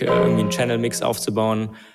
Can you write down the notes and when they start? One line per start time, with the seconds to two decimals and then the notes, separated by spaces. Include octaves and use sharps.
0.07 F3 G#4 D#5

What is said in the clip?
äh, irgendwie einen Channel-Mix aufzubauen.